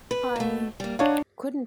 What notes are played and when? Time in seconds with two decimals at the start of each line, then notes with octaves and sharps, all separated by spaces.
0.11 B4
0.36 B2 A3
0.80 G3 A#3
0.99 D4 D#4 C#5 F5 F#5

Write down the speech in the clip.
I couldn't